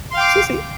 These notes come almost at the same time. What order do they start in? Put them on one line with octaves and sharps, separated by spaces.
C6 F5 G5 D6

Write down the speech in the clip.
sí, sí.